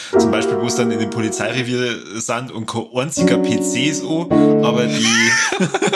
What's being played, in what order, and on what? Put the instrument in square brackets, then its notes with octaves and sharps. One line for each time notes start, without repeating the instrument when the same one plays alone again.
[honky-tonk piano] A#3 E4 F#4 G4 A#4
[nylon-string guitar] F#3 C#4 D4
D3 A3 D4 E4 D#5 F#5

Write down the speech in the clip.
Zum Beispiel, wo es dann in dem Polizeirevier sind und kein einziger PC so, aber die,